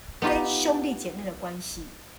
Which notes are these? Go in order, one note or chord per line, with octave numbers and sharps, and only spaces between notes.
B3 D#4 F4 G4 D#5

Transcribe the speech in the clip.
跟兄弟姐妹的关系，